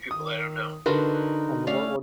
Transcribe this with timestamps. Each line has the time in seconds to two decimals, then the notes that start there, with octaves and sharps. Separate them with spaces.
0.11 D#3 D#6
0.86 D3 D4 D#4 F#4 A#4 B4 C6
1.67 A3 C#4 D5 F5